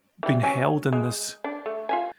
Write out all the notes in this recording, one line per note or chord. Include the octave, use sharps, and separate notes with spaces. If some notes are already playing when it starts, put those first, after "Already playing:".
E3 G3
F#3 C#4 G#5
G#3
D4
A3
F4 E5 G#5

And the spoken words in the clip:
been held in this,